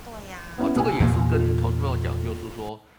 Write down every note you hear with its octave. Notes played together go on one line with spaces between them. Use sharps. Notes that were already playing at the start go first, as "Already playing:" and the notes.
B3 C#4 E4
C2 G#5
E2 A#2 A#3
F4 A4